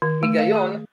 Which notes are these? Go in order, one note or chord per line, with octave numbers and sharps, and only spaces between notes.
D#3
A3
F5
G#4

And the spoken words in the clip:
היגיון